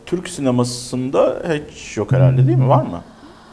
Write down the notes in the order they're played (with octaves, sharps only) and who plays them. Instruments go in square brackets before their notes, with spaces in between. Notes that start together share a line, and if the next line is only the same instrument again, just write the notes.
[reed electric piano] C3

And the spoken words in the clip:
Türk sinemasında hiç yok herhalde değil mi? Var mı?